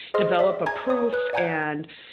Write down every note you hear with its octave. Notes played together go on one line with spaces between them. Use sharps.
G#4 C5 D#5 C6 F6
D5 E5
G#5 A#5 G#6
C#5 D#6
B4 F#6
D5 F#5 G#5 A#5 G6 G#6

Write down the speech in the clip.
develop a proof and